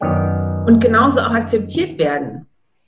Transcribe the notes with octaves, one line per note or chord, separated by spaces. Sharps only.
F#2 D#3 B3 C#5 D5 G5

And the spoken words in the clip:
und genauso auch akzeptiert werden